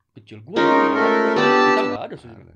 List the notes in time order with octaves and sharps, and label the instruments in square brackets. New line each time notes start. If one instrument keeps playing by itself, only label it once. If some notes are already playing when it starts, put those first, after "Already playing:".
[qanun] G#3 C#4 F4 [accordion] D#4 A#4
[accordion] A3 A4 A#4
[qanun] B3 D4 [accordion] G4 A5 E6